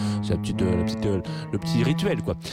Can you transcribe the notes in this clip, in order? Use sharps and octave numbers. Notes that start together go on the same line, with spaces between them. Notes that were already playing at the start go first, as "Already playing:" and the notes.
Already playing: G#2
A2
D#3
E3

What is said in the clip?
c'est la petite, euh, la petite, euh, le petit rituel quoi.